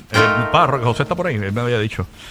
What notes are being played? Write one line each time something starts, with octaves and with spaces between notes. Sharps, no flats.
A3 D#4 F4 A#4 G5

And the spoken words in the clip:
Eh, Parro, que José está por ahí, él me había dicho.